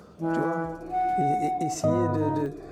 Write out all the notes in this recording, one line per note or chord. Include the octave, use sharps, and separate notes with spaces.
E3
F#5
G#2 B3 D#5
D#4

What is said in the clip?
tu vois. Et, essayer de,